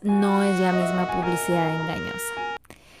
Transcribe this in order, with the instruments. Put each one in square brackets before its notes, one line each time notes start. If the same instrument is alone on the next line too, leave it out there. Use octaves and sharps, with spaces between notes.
[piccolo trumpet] F#4 [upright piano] G#5
[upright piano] D#5
E5
F#5
G#5
[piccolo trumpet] A#4 [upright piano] G#5
[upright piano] G#5
A#5
G#5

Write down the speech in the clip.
no es la misma publicidad engañosa?